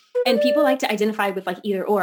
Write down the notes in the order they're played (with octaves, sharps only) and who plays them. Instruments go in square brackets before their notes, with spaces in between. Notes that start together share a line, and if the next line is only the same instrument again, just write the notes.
[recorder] B4
C5
D5